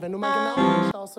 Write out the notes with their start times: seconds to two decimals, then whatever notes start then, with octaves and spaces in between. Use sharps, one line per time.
0.23 C#4
0.57 E3 F3 G3 C4